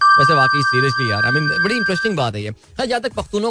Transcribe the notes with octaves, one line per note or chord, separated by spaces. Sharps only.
D6 G6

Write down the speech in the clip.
वैसे वाकई सीरियसली यार आई मीन बड़ी इंटरेस्टिंग बात है ये। हाँ जहाँ तक पख्तूनों